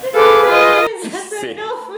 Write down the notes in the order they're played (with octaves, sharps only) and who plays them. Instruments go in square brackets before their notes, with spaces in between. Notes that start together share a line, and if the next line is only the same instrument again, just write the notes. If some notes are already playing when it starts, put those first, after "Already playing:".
[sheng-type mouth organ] G#4 B4 F5 [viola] A4 D6
[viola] F4 D#5